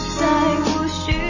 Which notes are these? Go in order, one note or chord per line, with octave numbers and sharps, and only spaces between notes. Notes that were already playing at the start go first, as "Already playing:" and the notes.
D4 E4 D5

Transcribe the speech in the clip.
在无须